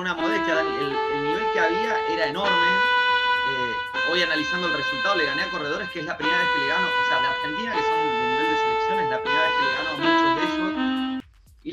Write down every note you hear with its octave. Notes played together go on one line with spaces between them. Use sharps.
E4
G4
A4
B4
C5
B4
A4
B4
C5
E4
D#4
C4